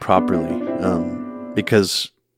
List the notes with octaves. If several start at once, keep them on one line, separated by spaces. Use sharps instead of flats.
B3 D4
C4 E4
D4 F4
D4
C4 E4
B3 D4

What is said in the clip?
properly. Um, because